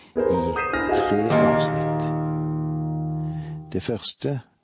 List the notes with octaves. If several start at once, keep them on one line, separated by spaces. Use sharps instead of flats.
B3 G#4 A#4 C5
A#5
D#6 G6 B6 C7 D#7 E7
D4 E4 C5 G#5 F6 A#6
F#4 G#4 D#5 F5 F#5 G#5
D#2 A#2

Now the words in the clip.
i tre avsnitt. Det første,